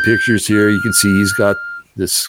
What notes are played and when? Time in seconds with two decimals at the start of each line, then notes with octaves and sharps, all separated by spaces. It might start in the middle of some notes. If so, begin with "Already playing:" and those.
Already playing: G6
0.52 F6